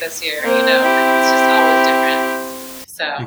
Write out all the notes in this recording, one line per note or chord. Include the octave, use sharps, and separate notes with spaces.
A#3 C4 C5
E4 G4